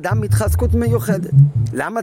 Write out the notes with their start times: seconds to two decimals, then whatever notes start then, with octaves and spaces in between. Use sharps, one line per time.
0.11 A#2
0.29 G#2
0.46 F2
0.62 F2
0.86 A#2
1.09 F3
1.32 C#3
1.55 A#2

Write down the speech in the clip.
דם התחזקות מיוחדת. למה